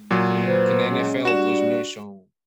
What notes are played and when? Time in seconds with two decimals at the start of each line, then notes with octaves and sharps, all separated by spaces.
0.11 A#2 F#3
0.46 A#3 B4 C5
0.89 G#3 C#4
1.25 G3 D4 F#4 E7